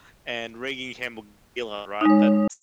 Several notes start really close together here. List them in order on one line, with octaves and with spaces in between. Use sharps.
D#4 G#3 C#5